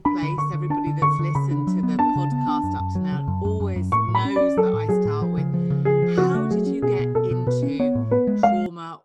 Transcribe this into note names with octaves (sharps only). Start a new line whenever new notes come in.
D4 B5
D3
D3 C#6
D3
D4 A5
D3
D3 C#6
D3
C#3 B5
D4
F#3
B3
D4 A5
C#3
B3
D4
F#2
F#2
F#3
C#3
F#2
F#2
F#2
F#2
A2 C#6
A2
B5
C#4
C#4 D5
F#3 A4
A2
F#3 G#4
A2
F3
C#3
F3
C#3
F3 G#4
F3
C#3 F#4
A3
F#3 G#4
C#4
B2 G#4
B2
B2 A4
B2
B2 B4
C#4
B3 C#5
A2
B3 B4
G#3
G#3 F5